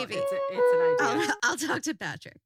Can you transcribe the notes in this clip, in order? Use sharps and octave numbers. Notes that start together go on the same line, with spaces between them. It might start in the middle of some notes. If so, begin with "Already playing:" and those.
C#5
B4
G#4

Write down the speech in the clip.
maybe. It's, a, it's an idea. I'll, I'll talk to Patrick.